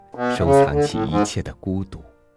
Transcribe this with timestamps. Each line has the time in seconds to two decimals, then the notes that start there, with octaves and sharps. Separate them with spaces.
0.15 B2
0.38 C3
0.43 C#3
0.72 D3
0.90 A2
1.09 G#2